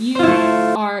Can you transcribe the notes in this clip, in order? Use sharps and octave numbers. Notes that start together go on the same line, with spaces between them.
A3 E4 F4 A4 C5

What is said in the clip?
you are